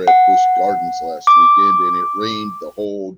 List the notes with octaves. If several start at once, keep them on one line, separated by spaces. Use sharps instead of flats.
F#5
D6